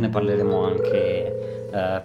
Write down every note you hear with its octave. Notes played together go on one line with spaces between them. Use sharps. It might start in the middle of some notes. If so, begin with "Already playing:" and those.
Already playing: A#2 F#3 A3
G#4
G#4
A#4
A4
A4
B4
C5